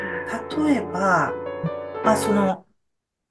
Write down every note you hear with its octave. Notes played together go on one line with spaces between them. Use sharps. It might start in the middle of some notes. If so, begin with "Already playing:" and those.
Already playing: F#2 D3 F3 B4 C#5
B4
A4
F#2 D3 F3 G#4
A4
B4
C#5
D5
A4
F#2 C#3 F#3 B4
A4